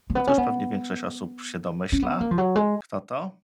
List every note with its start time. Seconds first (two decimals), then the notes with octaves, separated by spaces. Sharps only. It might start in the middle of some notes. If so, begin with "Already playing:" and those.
0.10 A#3
0.15 B3
0.27 C#4
0.38 B3
1.92 C#4
2.02 B3
2.21 A#3
2.31 F3
2.38 F#3
2.55 G#3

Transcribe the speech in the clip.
No to już pewnie większość osób się domyśla. Kto to?